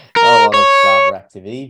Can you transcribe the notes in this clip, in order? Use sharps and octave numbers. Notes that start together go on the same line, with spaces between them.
A#4
C#5